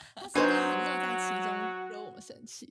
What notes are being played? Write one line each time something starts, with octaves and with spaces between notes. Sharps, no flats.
F#3 D4 D#4 F#4 B4 C5 G#5